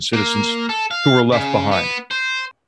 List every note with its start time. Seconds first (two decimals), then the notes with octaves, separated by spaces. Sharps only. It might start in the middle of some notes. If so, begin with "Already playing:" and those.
0.13 A#3
0.69 A4
0.91 F5
1.32 C#3
1.71 B3
2.11 C5